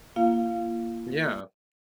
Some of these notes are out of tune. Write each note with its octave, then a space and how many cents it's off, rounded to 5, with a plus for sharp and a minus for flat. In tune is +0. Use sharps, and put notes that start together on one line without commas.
A#3 +0 F4 -40 F5 +0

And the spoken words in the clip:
Yeah.